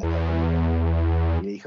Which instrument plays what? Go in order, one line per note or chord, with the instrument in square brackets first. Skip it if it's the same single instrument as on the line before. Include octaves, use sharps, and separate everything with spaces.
[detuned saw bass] E2